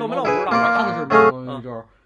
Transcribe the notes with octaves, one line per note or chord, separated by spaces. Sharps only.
E4 G#4 B4
A#3 F4 D5
F#3 A3 G#4 D#5 F5